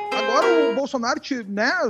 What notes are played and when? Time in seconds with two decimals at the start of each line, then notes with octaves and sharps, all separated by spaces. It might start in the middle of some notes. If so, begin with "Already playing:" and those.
Already playing: G#4
0.11 C4 C5
0.41 E4 A#4